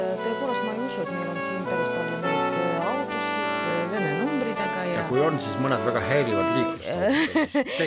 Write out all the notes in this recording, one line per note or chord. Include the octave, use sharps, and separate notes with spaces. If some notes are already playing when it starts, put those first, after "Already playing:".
Already playing: B2 F#3 A3
B4
C#3 G3 B3 B4
B4
A2 G3 C#4 C#5
C#5
B2 A3 C#4 B4
B2 F#3 C#4 A4
A4
A2 G3 B3 D4
D4
A2 G3 C#4
D3 G3 B3 G4
D4
C#3 F#3 A3 D4
D4
F#2 C#3 G3 C#4 F#4
E4
G2 F#3 A3 C#4
D4
C#3 G3 B3 E4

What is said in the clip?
tõepoolest ma ei usu, et meil on siin päris palju neid äh, autosid äh, Vene numbritega ja ja kui on, siis mõned väga häirivad liiklust